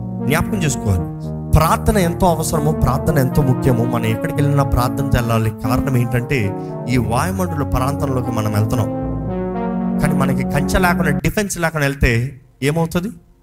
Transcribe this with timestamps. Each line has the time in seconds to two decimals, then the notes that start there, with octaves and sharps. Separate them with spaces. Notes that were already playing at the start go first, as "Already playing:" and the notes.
Already playing: A#1 F#3
0.19 A#3
0.45 A2
0.70 A#3
0.96 D#3
1.22 D#2
1.48 D#2
1.74 D#2
2.01 A#2
2.26 A#2
2.52 A3
2.78 A#2
3.04 F3
3.30 D#4
3.56 F3
3.82 D#4
4.08 C#4
4.34 A2
4.60 A2
4.86 A3
5.12 A3
5.38 A3
5.64 C4
5.89 C#3
6.15 D#3
6.41 F#3
6.67 A3
6.94 D#2
7.19 F#2
7.45 C#4
7.71 C#4
7.97 D#3
8.23 C4
8.49 A2
8.75 C4
9.01 A#1
9.27 F#3
9.53 A#3
9.79 F#3
10.05 F#3
10.30 C#2
10.56 C#3
10.83 C#2